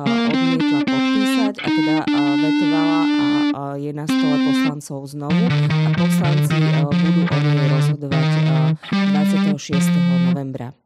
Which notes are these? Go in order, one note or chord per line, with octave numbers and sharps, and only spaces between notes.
A#3
C4
D4
C4
D#4
D4
C4
F3
D3
D#3
F3
D3
D#3
F3
D3
D#3
G3
F3